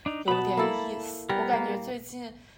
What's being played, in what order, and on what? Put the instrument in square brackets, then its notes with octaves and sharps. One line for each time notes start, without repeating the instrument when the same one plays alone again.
[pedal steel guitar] D4 D#4
[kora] B2 B3 [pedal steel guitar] A5 B5
[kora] A#3 E4 A4
[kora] G3 [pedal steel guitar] B3 A#4
[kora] A#3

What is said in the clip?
有点意思。我感觉最近